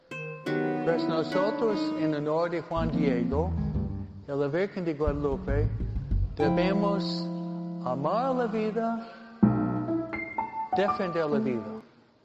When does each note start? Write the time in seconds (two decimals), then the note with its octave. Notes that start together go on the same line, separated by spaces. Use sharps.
0.11 D#3 C5
0.46 D#3 F#3 B3 F#4 G4
0.95 E4
1.32 D4 B4 C#5
1.67 D#4
2.77 A1 A#3
2.92 F3 A#3 C4
3.32 E2
3.58 B1 D#3 G#3
3.74 C#2 G2 G3 A3
3.89 G2
5.07 E3
5.31 F#3
5.49 G#1
5.64 A#2
5.80 A1
5.95 C#3
6.11 F#1
6.40 F3 G#3 E4 G5
9.43 B1
9.88 E4
10.13 C7
10.38 A5
10.73 F#5
10.88 D6
11.31 A3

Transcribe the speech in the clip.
Pues nosotros en honor de Juan Diego y la Virgen de Guadalupe debemos amar la vida, defender la vida